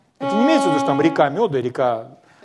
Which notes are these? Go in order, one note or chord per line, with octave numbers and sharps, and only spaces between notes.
C#4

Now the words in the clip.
Это не имеется в виду, что там река меда, река